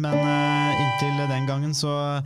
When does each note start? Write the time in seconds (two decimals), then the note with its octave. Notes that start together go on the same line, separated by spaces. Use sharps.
0.12 D4 G5 B5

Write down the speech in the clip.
Men eh, inntil den gangen så